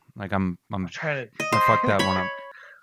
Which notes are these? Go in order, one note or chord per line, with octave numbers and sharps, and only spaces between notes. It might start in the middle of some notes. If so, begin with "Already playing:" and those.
D#5
C5
C#5 B5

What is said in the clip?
Like I'm, I'm, I'm trying to I fucked that one up.